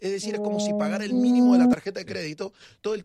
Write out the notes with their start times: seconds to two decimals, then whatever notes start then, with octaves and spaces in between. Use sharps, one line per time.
0.24 G#3
1.11 B3